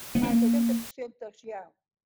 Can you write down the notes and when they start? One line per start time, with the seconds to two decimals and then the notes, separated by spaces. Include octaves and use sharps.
0.15 B3
0.23 C4
0.31 A#3